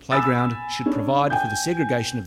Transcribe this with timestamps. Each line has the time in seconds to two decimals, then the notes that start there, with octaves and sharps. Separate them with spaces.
0.12 G#5 B5 E6 A6
0.86 C#4 D4
1.30 G5 G#5 G6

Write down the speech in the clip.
playground should provide for the segregation of